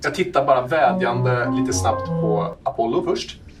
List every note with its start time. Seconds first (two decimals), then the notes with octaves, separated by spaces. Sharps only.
0.87 F#3
1.09 B2
1.45 C4
1.70 F#2
1.91 C5
2.06 E3